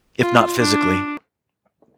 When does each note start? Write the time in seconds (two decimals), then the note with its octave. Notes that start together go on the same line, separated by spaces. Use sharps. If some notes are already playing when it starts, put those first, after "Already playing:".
0.21 F4
0.59 D4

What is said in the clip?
if not physically.